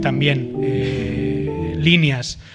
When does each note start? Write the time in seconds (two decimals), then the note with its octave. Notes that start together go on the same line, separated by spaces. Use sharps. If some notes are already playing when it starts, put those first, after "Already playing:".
Already playing: C2 E4
0.13 B2
0.34 B2
0.54 D3 G4
0.75 E1
0.95 D2
1.16 D3 G4
1.36 E1
1.47 A4
1.58 E2